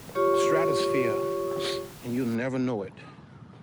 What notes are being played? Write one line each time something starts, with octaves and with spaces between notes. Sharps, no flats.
F4 G4 C#5 C#6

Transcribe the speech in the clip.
stratosphere, and you'll never know it.